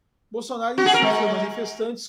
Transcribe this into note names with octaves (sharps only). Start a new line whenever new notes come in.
F#4
G#4
A#4
G#3